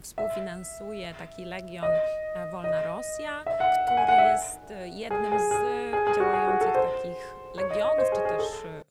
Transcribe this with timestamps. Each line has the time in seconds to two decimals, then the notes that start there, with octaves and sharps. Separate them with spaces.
0.18 E5
1.83 D#5
2.64 D#5
3.46 E5
3.60 F#5
3.87 F#5
3.97 G#5
4.08 F#5
4.18 E5
5.11 G#4
5.32 G#4
5.51 G#4
5.93 G#4
6.07 G#4
6.20 F#4
6.33 G#4
6.48 F#4
6.61 A4
6.75 C5
7.58 C#5
7.70 D#5
7.85 D#5
7.98 C5
8.12 G#4
8.25 G#4
8.39 A4